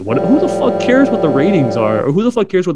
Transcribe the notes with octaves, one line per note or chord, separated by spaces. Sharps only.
A2 F3 G3